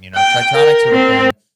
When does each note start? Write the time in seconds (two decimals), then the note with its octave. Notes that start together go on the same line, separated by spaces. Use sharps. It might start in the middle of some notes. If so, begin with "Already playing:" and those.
0.15 G5
0.55 A#4
0.91 C4